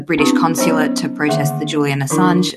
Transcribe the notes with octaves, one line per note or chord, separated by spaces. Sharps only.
B3 C4 D4 E4 G4 B4
F#3 B3 C#4 D#4 C5 C#5
D3 D#3 A#3 G#4 E5 F#5
D#3 F3 D4 E4 A#4 B5